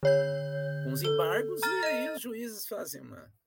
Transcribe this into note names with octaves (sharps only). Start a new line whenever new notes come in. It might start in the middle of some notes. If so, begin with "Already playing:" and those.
D3 C#5 G6
A4
A#5 F6 A6
D#5 D#7